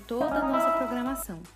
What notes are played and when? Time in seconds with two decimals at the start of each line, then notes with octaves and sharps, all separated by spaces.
0.20 D#4
0.31 C#4
0.42 D#4
0.53 E4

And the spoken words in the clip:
toda a nossa programação.